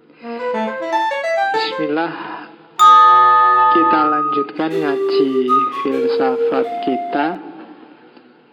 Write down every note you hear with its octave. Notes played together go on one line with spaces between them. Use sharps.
A#3
B4
A3
C5
E4
A5
C#5
E5
G5
A4
C5
B2 F#4 A5 D#6
G4
D#6
C#6
A#4
F5